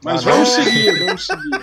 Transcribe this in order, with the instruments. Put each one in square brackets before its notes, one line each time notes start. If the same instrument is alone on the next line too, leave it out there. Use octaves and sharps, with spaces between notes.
[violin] B3
B6